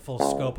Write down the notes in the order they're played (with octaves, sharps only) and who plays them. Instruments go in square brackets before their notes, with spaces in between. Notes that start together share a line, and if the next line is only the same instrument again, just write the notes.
[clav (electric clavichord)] C#2